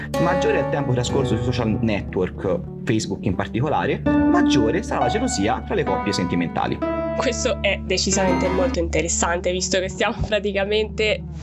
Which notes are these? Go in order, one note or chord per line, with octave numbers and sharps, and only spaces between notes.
C#4 D4
G2 B2
D4
F#5
B3
E4
G3 G4 A#4
E3 F3 C4 D#4 C7
B3 C#4 B5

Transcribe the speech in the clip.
maggiore è il tempo trascorso sui social network, Facebook in particolare, maggiore sarà la gelosia tra le coppie sentimentali. Questo è decisamente molto interessante, visto che stiamo praticamente,